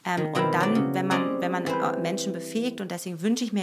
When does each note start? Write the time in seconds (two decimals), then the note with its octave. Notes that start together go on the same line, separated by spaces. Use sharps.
0.17 D#3
0.35 B2 D#3 C4 E4 A#4 G5
0.60 F#3 D5
0.75 C#3
1.11 G3 G#3 C4 C#4 G#4 D5
1.66 E3 C4 B4 C5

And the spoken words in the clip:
Ähm, und dann, wenn man, wenn man äh, Menschen befähigt, und deswegen wünsche ich mir